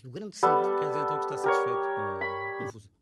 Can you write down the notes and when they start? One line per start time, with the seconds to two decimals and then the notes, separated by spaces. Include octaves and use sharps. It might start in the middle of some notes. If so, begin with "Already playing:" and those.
0.43 G3 B3 A4
1.44 G4 A#4 C#5
2.21 B5